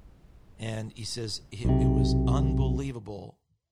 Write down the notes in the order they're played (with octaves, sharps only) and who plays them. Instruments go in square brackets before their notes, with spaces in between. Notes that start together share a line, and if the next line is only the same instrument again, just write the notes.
[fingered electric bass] B1 C3